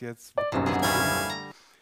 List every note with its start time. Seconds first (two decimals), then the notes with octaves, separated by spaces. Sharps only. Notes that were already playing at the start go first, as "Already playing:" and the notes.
0.38 D5
0.52 D#1 B1 F#2 C3
0.66 B2 D3 G#4
0.83 G3 A3 E4 F5 G#5
1.29 A#5